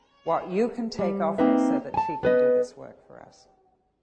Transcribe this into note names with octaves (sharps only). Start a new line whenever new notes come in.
G3
A#3 C4 D#4 B4 E5
G#5 A5
B3 B4 D#5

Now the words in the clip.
what you can take off her so that she can do this work for us.